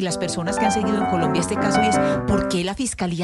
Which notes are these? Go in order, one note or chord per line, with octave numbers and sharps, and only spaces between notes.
G3 B3
A2
G3 B3
A5
F#2 G5
F#3 A3 C4
F#2 F#5
F#3 A3 C4
F#2
D3 G3 C4
F#2 F#5
D3 G3 C4
B2
G3 C4